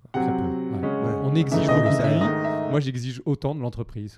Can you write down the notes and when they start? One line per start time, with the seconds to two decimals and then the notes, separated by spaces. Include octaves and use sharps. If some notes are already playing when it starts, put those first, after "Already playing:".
0.14 C3 F#3 C4 F#5
0.82 C#3 G#3 C#4
1.51 C#3 E3 A3 D#4 E5
1.69 D#5
1.86 E5
2.04 E5
2.21 G#2 D#3 A3 D#4 D#5
2.44 E5